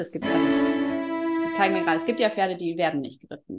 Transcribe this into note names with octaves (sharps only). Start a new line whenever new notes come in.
C#4 D4 E4 A4
E4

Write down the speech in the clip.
Es gibt, also, zeigen mir gerade, es gibt ja Pferde, die werden nicht geritten.